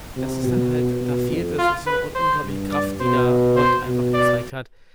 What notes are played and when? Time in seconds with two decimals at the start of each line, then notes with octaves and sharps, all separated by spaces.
0.17 C3
0.44 B2
1.01 B2
1.30 F2
1.58 F4
1.86 B4
2.15 C5
2.43 G2
2.72 D5
3.00 B2 C5
3.56 C5
3.85 B2
4.14 D5